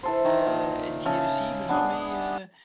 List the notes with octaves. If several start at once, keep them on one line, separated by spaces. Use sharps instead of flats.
E3 A4 C5
D#3
A#2
C#3 E5 A5
B3 D4 G#4